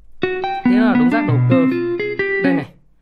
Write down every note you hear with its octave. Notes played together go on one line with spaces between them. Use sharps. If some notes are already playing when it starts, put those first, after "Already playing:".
F#4
G5
B3
B3
D4
B2
C4
F4
G#4
G4
C#4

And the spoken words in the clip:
Thế là đống rác đầu cơ. Đây này,